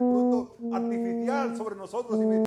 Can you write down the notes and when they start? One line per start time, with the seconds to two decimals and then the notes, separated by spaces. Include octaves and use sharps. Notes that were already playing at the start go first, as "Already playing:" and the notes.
Already playing: B3
0.61 A#3
2.10 A3